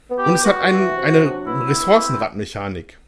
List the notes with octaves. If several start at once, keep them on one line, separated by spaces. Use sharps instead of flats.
B3
G4
B3
B3 F#4
G2
E3
C3
D4
F#3
B3 E4
B3
B3
C4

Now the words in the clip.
und es hat ein, eine Ressourcenradmechanik.